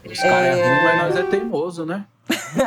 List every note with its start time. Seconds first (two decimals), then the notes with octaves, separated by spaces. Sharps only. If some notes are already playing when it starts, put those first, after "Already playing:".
0.20 G5
0.59 C5 A5
1.08 F#4 G4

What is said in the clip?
os caras é... é ruim, mas nós é teimoso, né?